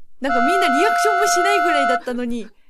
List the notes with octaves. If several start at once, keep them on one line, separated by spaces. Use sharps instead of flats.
F5 E6 F#6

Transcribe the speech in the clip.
なんかみんなリアクションもしないぐらいだったのに、